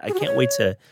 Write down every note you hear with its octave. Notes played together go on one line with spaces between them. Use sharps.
G#4
F#4
G#4
C#5